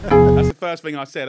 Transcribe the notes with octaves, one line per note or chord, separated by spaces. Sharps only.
E2 C3 F3 B3 G#4